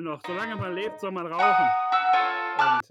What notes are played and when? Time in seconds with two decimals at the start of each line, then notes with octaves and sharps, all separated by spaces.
0.24 D#4
1.39 F#4 F#5 A#5 D#6
1.92 F#4 E6
2.13 F4 A4 C#5
2.59 A5 D6 F6 F#6